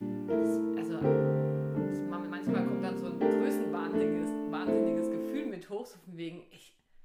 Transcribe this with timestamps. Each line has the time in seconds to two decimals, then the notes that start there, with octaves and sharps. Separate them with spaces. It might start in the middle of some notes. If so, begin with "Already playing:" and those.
Already playing: A#2 G3 D4
0.28 A3 E4 A#4
1.01 D3 A3 C4 G4 A#4
1.75 G3 D4 A4
2.47 C3 G3 A#3
3.20 A3 D4 G4 A#4
3.93 A3 D4 A4
4.66 A3 C4 E4 A4